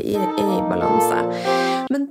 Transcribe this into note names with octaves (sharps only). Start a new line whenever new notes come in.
D#4 A4
A#3
A#2 A4
F3
C4 G4